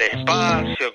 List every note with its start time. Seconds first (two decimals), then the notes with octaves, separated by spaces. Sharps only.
0.12 C3
0.30 A3
0.49 E2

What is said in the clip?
espacio